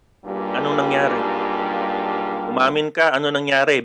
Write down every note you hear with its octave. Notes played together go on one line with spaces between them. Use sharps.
B1 G2 G3 A#3 F4 G#4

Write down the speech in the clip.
Anong nangyari? Umamin ka, ano nangyari?